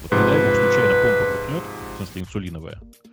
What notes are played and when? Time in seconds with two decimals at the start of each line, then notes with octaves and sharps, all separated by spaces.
0.12 G#2 C3 F3 B4